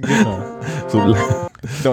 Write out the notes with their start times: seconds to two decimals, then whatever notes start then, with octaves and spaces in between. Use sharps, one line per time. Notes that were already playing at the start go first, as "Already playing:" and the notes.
0.09 F3 A#5
0.24 C3
0.39 A#3
0.53 C3
0.68 F3
0.82 C3
0.97 A#3 A#5
1.11 C3
1.19 C6
1.27 F3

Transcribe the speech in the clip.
genau. So, genau.